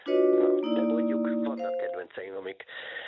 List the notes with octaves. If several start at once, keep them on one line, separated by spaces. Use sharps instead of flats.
D4 F4 F#4 B4 C#5 D#5
A#3 D#4 E4 D5
C5 F5